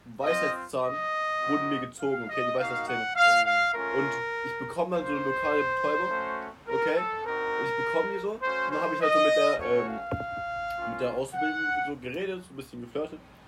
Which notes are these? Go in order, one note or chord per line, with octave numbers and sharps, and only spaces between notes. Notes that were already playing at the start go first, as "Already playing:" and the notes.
C4 F4 D#5
D#5
C4 D#4 F#4
F5
D#5
A#3 D#4 F#4 F5
F#5
F5
F5
A3 C#4 F4 A#4
A#3 F4 C5
A3 C#4 F#4
A#4
A4
C4 D#4 F#4 A#4
A3 C#4 F#4 C5
C5
D#5
A3 C#4 F#4 C#5
F5
A#3 C#4 F4
F#5